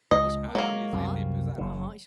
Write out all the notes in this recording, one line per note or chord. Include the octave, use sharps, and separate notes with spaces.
C#2 D#5
F#3 G#3 A#3
C2 F#2 C3
F#1 C#3